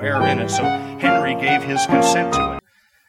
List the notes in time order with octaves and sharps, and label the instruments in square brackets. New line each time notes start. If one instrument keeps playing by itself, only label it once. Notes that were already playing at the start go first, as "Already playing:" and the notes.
Already playing: [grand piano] G#2
[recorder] G#5
[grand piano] E3 G3 [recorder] G5
[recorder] G5
[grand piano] C#3 [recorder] F#5
[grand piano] F3 A#3 C#4 [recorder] F5
[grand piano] C#3 [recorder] F#5
[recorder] G5
[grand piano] F3 A#3 C#4
[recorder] A5
[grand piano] C#2 [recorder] D#6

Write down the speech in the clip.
error in it, so Henry gave his consent to it.